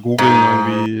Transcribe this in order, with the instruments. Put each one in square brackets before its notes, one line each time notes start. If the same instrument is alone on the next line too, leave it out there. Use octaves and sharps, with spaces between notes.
[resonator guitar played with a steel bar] G#2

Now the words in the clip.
googeln irgendwie